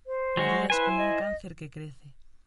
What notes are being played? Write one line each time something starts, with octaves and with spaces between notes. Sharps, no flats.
C5
F#3 G#3 F#4
E4 B4 C5 G#5
D#5